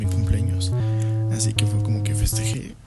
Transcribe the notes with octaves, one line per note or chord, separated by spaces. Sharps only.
F#2
B2
A2
G#2
A2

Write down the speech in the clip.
mi cumpleaños. Así que fue como que festejé.